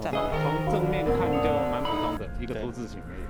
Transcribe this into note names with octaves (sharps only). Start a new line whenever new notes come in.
E3 G#4 D#5
D#3 A#4 C5 C#6
D3 F#4 F5 B5
E2 A2 C4 A#4 F#5
D#6 C#7 F7
D#4 E4 B5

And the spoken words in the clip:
从从正面看就蛮普通的一个凸字形而已。